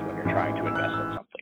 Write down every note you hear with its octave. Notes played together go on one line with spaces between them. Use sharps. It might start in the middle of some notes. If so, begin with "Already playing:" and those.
Already playing: G#1 G#2 E3
A1 G#2 E3
E6
F#6
E6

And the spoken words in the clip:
when you're trying to invest in something.